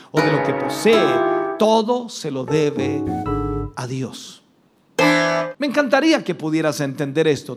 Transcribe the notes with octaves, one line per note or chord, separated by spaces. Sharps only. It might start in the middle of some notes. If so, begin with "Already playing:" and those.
G#1 C#3 A#4 B4
E4 F4 G4
A4 A#4
G#2 C#4 D#4 F#4
F2 A#2 F#5
G#1 D3 G#4 B5 E6
E3 B3 D4 C5